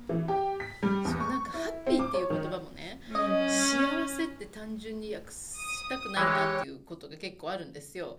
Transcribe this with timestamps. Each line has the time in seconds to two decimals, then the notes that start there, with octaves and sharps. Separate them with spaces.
0.09 E3
0.28 G4
0.60 B6
0.83 G3
1.05 E2
1.20 C#6
1.54 E4
1.87 C4
1.99 D6
2.14 C#5
2.30 D#3
3.15 C#4 D#5
5.58 D#6
6.17 E3 G#3 G4 C#5